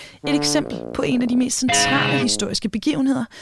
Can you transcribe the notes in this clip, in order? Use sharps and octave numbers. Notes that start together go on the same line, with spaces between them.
D3
A#1
D#1
G#2 G#4 F5